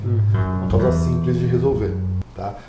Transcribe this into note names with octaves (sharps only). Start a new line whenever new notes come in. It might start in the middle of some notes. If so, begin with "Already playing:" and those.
Already playing: G#2
F#2
F#2
E2
F#2